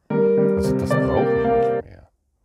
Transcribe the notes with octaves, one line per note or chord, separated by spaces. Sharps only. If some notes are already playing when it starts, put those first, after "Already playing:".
G3 A#4
G3
C3
C3 D5
A#3 G5
A#3 F5